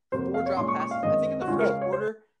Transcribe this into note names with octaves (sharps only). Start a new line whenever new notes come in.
F2 C3 F#3 A#3 C5
F5
C#5
A#2 G#3 C#4 C6
C#6
C#6
F5
F#2 D#3 G#3 C4 D#5
F#4
C#3 G#3 C#4 F4
A#4
F5
C#5
C5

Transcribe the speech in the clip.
four drop passes. I think in the first Oh. quarter